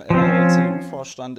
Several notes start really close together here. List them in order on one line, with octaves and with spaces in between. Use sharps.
F3 C4 F4 C#4